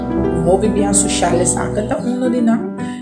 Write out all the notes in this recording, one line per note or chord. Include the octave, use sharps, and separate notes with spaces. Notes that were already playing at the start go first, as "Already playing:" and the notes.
Already playing: C2 B2 G#3 B3
C2
C2
G#3
B3
B2
B2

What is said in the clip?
Hobby bem social saca tá um de não.